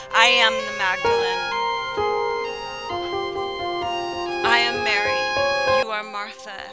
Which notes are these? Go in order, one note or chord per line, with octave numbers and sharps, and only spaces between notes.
C5
C#5
A#4 G#5
C6
G#4 C6
A#5
F4 C6
G4
G4 C6
F4
F4 A#5
F4
G#5
G4
G#4
C5
C#5
C5